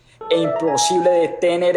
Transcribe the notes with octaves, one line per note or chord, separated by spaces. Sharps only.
A4
D5
E5
A#5
G#5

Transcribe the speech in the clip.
e imposible de tener